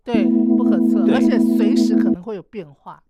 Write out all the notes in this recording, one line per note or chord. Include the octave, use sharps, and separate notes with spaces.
A3 B3 E4